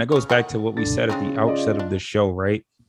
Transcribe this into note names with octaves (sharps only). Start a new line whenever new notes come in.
C#3 C#5
D#3 A3 F#5
D3 A6
C#3 G#3 C4 D#4
F4 D5 D#5
D4